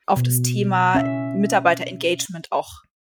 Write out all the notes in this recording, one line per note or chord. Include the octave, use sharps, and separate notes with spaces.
B2
C#4 E5